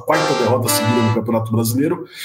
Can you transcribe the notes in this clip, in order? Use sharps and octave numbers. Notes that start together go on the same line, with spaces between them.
F3 F#3 A#3 C4 G4
E3 B3 D4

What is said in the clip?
quarta derrota seguida no Campeonato Brasileiro,